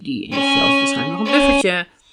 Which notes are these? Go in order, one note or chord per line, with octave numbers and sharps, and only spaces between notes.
C#4
C#4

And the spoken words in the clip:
die heeft zelfs waarschijnlijk nog een buffertje.